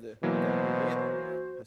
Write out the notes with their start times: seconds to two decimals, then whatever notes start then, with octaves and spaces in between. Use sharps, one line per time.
0.23 B2 E3 F#3 A#3 F#4 C5